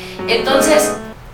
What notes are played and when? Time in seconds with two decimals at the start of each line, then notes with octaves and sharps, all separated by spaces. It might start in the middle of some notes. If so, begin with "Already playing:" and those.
Already playing: F#3
0.19 F#3
0.29 G#3
0.39 A3
0.49 C#3 G#3 A3 B3 D#4
0.60 A3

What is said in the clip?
Entonces,